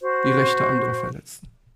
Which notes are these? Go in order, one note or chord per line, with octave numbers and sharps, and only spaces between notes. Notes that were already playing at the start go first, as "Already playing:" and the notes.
F#4 C5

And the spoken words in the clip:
die Rechte anderer verletzen.